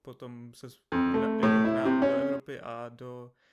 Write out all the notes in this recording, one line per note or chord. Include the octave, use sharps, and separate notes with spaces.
F2
A3
A2
E4
C3
C#4